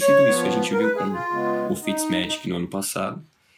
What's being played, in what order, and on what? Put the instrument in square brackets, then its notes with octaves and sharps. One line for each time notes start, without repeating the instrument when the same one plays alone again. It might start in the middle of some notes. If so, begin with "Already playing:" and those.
Already playing: [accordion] C#5
F3 B3
A#4
B4
G#4
F4
C#3 G#3 B3
D#4
D#4